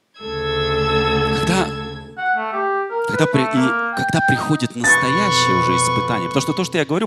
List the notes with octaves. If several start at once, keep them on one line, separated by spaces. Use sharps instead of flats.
D2 C#3 A4 E6 G#6
F#5
A3
G4
A#4
B4
A3
A#3
G5
G5
D#4
F2 B2 B4 C#6 A6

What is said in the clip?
Когда когда, и когда приходит настоящее уже испытание, потому что то, что я говорю